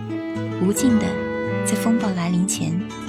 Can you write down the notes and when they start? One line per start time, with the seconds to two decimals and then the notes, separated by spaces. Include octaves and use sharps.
0.10 E4
0.75 D2 G2 B4
1.48 G3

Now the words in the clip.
无尽的，在风暴来临前，